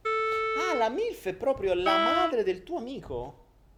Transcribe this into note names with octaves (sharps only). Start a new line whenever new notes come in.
A4
E4